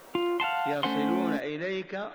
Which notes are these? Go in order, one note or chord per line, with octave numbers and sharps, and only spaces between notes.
F4
F5 F#5 A5 C6
A3 C#4 C5 F#5 C6